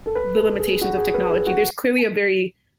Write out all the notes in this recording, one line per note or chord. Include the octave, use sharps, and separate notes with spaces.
A4
B4
A4
G#4
F#4
G#4
B4
G#4
F#4